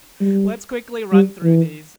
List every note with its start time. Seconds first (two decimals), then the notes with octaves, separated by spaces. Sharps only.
0.21 G3
1.13 G3
1.43 E3